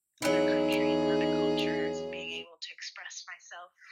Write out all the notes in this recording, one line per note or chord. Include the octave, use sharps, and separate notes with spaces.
E2 F#3 D#4 E4 G#4